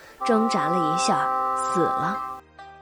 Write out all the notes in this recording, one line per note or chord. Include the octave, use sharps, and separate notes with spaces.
C4 G4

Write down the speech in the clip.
挣扎了一下，死了。